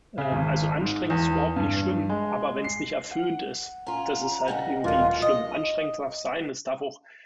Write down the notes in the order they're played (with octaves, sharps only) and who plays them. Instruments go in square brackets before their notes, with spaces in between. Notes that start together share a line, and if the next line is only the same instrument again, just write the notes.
[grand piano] C#3
G#1
G#2
E2
G2
G#3
C7
F#5
[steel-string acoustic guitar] C#4 F4 [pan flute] A#5
[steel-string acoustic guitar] C#3 G3 B3 [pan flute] D#5 [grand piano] F#5
[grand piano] D#1 D#3 [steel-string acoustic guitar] B2 G#3 [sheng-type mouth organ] F4
[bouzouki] D#5